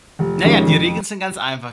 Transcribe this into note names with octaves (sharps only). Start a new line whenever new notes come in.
F1
F2 D#3 G#3 C#4
F2